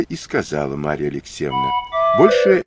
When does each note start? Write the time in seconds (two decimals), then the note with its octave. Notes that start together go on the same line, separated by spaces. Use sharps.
1.51 F#5 B5
1.92 E5 D6
2.28 B4 C5 D5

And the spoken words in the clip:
и сказала Марья Алексеевна. Больше